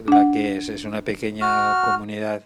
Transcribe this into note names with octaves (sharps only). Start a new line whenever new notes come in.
D4 F#5
F#4 F6